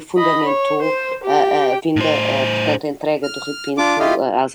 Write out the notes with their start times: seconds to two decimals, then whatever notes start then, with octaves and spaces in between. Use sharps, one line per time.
0.17 D#5 B5
0.46 C#5
0.82 C5
1.24 G4 G5
1.96 A2 C5
3.23 F6
3.78 D4 F4 D6
3.99 E4 F4 G4 D#5 F5